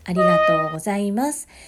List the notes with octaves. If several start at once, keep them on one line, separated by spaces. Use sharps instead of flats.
D#5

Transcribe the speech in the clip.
ありがとうございます。